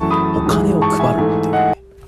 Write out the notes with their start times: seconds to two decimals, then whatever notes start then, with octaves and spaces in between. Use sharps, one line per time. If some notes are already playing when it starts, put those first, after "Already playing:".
Already playing: F#2 E3 A3 A5 C#6
0.11 B5 D#6
0.46 G#2 E3 G#3
0.81 A5 C#6
0.99 E5 G#5
1.17 G#2 E3 A3
1.53 D#5 F#5